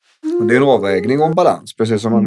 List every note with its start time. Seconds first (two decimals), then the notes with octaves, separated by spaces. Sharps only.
0.24 D#4
0.31 F4
0.52 A#4
0.59 G#4
0.87 G#4
1.16 A#4